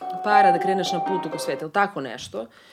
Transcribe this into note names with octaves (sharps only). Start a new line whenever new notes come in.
F#4
G4
F#4
G5
D#4
C5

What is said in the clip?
para da kreneš na put oko sveta, ili tako nešto.